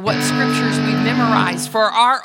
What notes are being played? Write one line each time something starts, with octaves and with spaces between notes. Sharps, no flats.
D3 B3